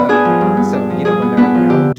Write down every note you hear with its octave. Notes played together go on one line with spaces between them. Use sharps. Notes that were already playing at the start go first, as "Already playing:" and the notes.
Already playing: B3 B4 D5 B5
D4 G#4 G#5
F3
G2
B3
D4
F3
G2 G#4 G#5
B3
B3 D4 B4
F3
D3 G4